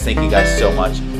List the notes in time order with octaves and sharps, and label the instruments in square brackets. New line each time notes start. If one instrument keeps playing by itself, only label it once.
[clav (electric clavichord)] D#3
[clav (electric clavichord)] E3 [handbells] D5 A6 C#7
[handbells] G#4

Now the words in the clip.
Thank you guys so much.